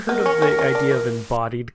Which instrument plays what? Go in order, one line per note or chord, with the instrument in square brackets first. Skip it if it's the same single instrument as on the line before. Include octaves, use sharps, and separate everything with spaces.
[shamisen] B3 [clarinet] A#4
[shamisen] C#4
C#4
C#4
D4
E3